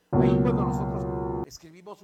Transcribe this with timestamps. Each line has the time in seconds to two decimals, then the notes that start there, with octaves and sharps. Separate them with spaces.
0.13 C#2 B2 F#3 A#3